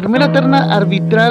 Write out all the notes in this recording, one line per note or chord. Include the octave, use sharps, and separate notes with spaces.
E2 D#4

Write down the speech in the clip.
primera terna arbitral